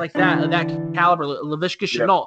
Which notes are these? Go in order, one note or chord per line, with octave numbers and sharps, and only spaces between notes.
D3 E3 D4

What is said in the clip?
like that that caliber, Laviska Shenault.